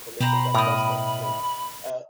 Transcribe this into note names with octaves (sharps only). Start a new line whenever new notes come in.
B2 G4 C5 A#5 B5
A2 A#4 D#5